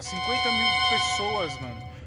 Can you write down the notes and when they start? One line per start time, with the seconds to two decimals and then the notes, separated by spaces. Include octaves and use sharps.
0.10 F#5 C6